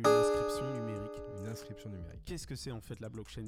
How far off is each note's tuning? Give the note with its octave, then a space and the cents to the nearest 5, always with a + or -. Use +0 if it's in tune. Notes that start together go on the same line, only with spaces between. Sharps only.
D4 +10 G#4 +0